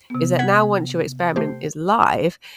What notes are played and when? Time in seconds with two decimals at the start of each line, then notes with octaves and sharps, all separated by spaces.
0.10 C3 B3
0.39 F#5 G#6 B6
1.36 A3 G4 C5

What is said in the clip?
is that now once your experiment is live,